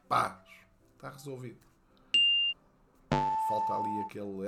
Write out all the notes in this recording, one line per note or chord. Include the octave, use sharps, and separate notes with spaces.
F7
G1 A5